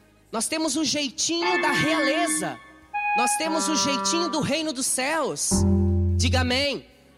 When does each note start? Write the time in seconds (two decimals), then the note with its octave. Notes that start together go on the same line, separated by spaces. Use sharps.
1.42 F4 A5 C#6 A6 C7
1.75 D#4
2.94 G#5
3.45 G3
5.51 F2 G3 F4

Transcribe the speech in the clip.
Nós temos o jeitinho da realeza. Nós temos o jeitinho do reino dos céus. Diga amém.